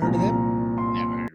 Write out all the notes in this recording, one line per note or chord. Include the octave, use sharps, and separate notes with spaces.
C2 A#2 F3 A#5
C6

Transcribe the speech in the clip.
heard of them? Never heard